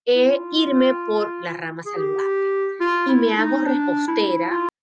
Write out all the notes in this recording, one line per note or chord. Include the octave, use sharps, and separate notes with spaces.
E4
F4
G#4
G4
F4
E4
D#4
D4
E4
F4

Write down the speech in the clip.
irme por la rama saludable. Y me hago repostera